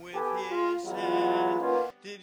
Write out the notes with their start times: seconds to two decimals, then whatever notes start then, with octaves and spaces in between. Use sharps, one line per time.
0.14 B3 G4 A4 B4 G#5
0.50 F4
0.85 E3 F#3 G#3 B3 F4
1.60 A#3 C#4 D#4 F4 B4 F#5